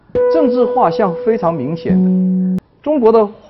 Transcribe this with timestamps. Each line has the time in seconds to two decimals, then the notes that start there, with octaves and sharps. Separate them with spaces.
0.15 B4
1.90 F#3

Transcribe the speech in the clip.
政治画像非常明显的，中国的